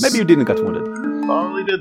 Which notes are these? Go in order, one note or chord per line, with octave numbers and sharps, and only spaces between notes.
A3
A3
A4
A3
A3
D4
A5
A3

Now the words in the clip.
Maybe you didn't get wounded. probably did